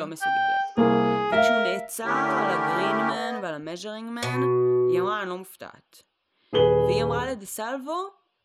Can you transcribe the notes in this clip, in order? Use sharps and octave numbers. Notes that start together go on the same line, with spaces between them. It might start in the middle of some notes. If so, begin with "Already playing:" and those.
G5
C2 A#3 G#4
A#4 E5 F5
D3 A3 C#4 E4 G4 A#4
B3 D#5
B2
D#1 G#4 B4 F#7 G7